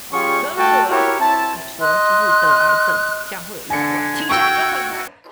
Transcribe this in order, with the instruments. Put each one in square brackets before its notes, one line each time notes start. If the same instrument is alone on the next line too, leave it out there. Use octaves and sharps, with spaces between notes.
[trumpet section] C#4 F4 G4 G#4 C#6
A3 F#4 G5 A5
E4 F#4 G4 A#4 C#5
C4 E4 A5
[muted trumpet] D#5 [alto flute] C6 [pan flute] F#6
[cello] D3 [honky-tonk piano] G#5 C#7 [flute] G#6
[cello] F#4 [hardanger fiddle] G5 [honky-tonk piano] C#6 E6